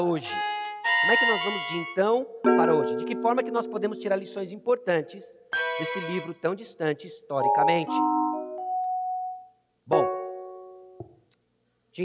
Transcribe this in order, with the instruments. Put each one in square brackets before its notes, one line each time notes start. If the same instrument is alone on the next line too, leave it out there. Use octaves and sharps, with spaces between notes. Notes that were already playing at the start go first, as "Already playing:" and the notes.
[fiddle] G#4
[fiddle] F5 B5 [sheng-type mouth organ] A#5
[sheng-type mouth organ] C#6
[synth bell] B3 F#4 A4
[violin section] B4 E5 C#6 [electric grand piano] G6
[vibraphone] G#4 C#5 D5 G#5 A#5
C4 D#4 F#5 A#5 C6 E6
F#4 D#5
F#5
[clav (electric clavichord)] F#4 C#5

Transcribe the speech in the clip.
hoje? Como é que nós vamos de então para hoje? De que forma que nós podemos tirar lições importantes desse livro tão distante historicamente. Bom, de